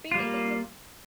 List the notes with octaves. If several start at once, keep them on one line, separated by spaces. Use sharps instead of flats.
G3 A#3 F4